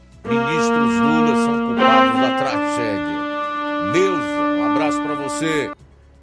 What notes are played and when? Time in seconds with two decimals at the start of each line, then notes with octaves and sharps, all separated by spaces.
0.24 A#3
1.77 C4
2.15 C4
2.53 D4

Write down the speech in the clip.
Ministros Lula são culpados da tragédia. Neuza, um abraço para você.